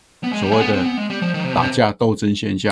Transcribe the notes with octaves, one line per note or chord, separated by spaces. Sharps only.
B3
G#3
G3
G#3
B3
C4
B3
G#3
G3
F3
D#3
C3
B2
C3